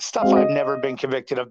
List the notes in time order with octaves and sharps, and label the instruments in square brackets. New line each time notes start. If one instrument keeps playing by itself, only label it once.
[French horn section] G#3 C4 F#4 [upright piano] F5
[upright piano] D#5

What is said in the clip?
Stuff I've never been convicted of.